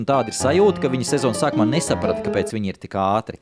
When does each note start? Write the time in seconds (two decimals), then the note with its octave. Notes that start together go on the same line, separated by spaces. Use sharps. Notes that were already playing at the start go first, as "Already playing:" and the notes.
0.13 G5
0.40 F#2
0.59 F3
1.07 C#3
1.19 F3
1.34 D5
1.53 D#4
1.72 C#3
1.87 F2
2.04 A3
2.24 G#3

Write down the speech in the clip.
Un tāda ir sajūta, ka viņi sezonas sākumā nesaprata, kāpēc viņi ir tik ātri.